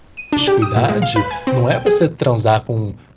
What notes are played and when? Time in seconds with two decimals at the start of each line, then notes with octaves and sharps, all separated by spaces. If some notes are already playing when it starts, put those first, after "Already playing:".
0.17 D#7
0.33 D4
0.47 G4
0.62 D#6
0.76 A#2
0.89 G#3
1.02 F5
1.16 B4
1.31 G#5
1.47 C4
1.72 G5
1.86 G#4